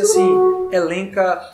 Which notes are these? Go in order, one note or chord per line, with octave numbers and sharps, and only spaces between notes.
G#4
A4
F#4